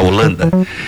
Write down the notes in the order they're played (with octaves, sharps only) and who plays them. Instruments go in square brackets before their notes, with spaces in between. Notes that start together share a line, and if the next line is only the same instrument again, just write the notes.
[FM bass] F#2
D#3
E3
F#3